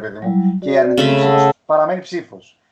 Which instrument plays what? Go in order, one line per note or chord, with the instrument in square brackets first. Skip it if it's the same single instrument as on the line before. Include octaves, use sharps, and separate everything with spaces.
[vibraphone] F#3 G3 E4
F#4 D5
[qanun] C#3 A3 B5 [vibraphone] C4
[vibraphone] F#5 A5 E6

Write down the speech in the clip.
παιδί μου. Και η αρνητική ψήφος παραμένει ψήφος.